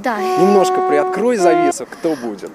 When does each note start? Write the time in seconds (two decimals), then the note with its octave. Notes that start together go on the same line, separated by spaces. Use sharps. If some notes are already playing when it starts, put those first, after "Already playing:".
0.19 F#4
1.39 F4